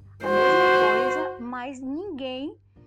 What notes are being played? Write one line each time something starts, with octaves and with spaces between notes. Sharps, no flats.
F#4 C5